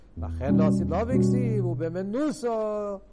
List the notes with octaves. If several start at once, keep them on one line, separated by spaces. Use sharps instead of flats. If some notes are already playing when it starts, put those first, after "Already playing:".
E2
B2 G3 C#4 F#4
E2
B2 G3 C#4 F#4
B2